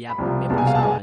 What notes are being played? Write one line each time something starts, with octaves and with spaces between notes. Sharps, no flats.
B5
C2 C3 F3
C2 B2 G#3 A5
G#5
F5
A5
G#3 G#5